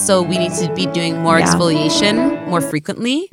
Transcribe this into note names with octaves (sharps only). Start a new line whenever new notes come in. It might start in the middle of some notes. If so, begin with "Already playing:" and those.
Already playing: G2
F#5
E3
E5
E3
A4
E3 C#4
E3
F#2
F#2 D4
E4
D4
E4
E3 D4
E4
D4
E4
E3 D4
C#4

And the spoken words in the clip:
So we need to be doing more Yeah. exfoliation more frequently.